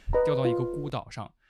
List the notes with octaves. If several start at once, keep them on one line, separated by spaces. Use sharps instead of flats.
B4 D#5 A#5
F4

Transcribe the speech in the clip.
叼到一个孤岛上。